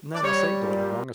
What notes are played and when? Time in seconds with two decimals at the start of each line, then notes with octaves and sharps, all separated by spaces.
0.14 D5
0.23 G3 C#5
0.57 A#2